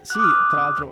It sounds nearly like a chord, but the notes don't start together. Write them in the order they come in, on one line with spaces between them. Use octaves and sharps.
F#6 D6 D#6 F6